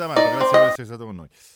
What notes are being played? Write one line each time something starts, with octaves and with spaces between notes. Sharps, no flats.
D#4 D5
C4
D#5